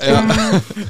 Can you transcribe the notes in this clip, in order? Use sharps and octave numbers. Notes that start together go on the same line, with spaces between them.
A3